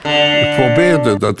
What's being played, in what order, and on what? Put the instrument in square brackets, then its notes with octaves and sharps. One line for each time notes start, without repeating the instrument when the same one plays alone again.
[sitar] D3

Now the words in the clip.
Ik probeerde dat